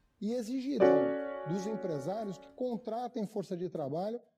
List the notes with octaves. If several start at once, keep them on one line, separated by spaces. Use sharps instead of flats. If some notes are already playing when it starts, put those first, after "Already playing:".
C#4 F#4 A4 D5